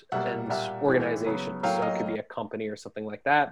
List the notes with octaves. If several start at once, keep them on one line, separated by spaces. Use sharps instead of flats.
B2 G3 A#3 E5 F#5
A#2 G3 A#3 E5 F#5
A2 E3 G#3
C#3 F#3 B3
A2 F#3 A#3 F5 G5
D#5 F5